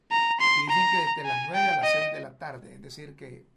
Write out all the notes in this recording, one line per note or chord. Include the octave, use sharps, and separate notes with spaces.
A#5
C6
A#5
G#5
G5
D#5